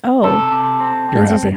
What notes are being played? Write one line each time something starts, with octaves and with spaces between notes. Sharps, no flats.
C3 A4
C3
C4
C4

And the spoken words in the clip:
oh, You're Lindsay's happy.